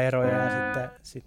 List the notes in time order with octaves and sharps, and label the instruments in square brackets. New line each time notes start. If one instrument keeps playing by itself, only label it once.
[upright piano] G#2 C4 [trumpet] B3